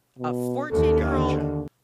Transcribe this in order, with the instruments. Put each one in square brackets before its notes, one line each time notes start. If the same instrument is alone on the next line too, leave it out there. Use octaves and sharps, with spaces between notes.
[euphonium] B2
[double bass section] D#2 [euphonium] A4
[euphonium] D3